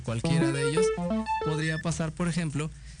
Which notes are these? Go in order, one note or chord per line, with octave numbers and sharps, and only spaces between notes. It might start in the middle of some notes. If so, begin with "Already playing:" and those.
E3
E4
A#4
A4
F3
A3
A5
A4
A6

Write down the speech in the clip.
cualquiera de ellos, podría pasar, por ejemplo,